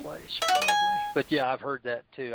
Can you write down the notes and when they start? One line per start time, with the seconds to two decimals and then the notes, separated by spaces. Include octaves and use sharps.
0.42 E5
0.48 F#4
0.55 D5
0.62 D#5
0.68 G#5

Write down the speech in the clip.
place probably. But yeah, I've heard that too.